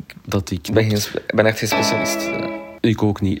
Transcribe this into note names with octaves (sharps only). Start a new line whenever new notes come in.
E3 G#3 C#4 E4 A4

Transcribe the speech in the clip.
dat ik ben, geen, ben echt geen specialist. Ja. Ik ook niet.